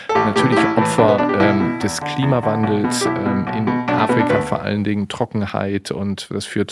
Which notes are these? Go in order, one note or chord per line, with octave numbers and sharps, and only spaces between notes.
A4
A1 G4
A2 E3 G4
G4
A1 E4
A2 E3
B1 D4
B3
B2 D4
G4
B1 E4
B2
E2
D3
E2
D3
B1
B2
G4
B1 E4
B2
B1
B2
B1 D4
A3
B2 B3
D4
D2 B4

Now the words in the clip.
natürlich Opfer ähm, des Klimawandels ähm, in Afrika vor allen Dingen Trockenheit und das führt